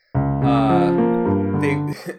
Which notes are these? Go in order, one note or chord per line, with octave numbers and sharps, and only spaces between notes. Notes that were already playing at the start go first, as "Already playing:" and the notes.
C#2
C#3
F3
A#3
G2
D3